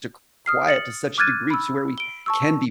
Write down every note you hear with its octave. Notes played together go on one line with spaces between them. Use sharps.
D#6 F6 C7
A6 C#7 F#7
D6 F6 F#6 G#6 A6 D#7
B5 E6
D7 G7
A5 C#6 E6